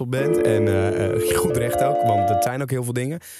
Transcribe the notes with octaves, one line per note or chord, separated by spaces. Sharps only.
A3 D4 F4 A4 D5
A4
C5
D5
F5
F5
F5
D5